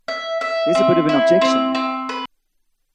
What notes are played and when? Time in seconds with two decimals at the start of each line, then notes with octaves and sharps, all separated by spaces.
0.08 E5
0.41 E5
0.75 C4
1.09 E4
1.42 C4
1.75 C4
2.09 B4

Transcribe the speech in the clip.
there's a bit of an objection.